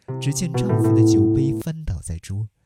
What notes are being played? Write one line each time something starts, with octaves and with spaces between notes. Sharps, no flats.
C3
B2
A2
A2